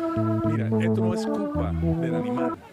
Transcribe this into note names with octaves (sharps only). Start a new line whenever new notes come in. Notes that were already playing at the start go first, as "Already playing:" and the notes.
Already playing: E4
A2
A2
A3
A3
D4
E2
E3
B3
E4